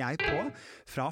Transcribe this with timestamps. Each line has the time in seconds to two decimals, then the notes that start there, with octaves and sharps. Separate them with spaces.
0.20 G4
0.24 G#4
0.28 E4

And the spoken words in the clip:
jeg på fra